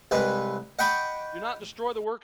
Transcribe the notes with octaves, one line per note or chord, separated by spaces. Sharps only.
C2 G#3 B4
D#5 F#5 G5 B5 C#6 D6